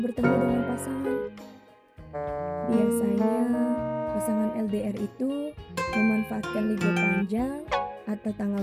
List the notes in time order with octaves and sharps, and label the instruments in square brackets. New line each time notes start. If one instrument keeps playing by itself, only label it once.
[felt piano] F#1 C#3 F#3 A#4 F6 C#7
G#4 B4
[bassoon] D3
[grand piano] A#3
[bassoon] A3
D#4
[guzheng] C5
G5
F4
F3
G5
[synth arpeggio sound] B4 C#5 F#5 G#5